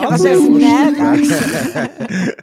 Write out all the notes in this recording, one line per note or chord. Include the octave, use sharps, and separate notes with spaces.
E3
F#4
F#4
D4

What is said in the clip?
det alls ens Erfors.